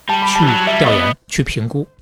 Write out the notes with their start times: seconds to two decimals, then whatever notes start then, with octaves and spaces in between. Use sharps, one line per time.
0.09 G3 A5
0.22 B5
0.36 A5
0.42 E3
0.47 F#3 A5
0.66 G3 E5
0.86 B3 D#5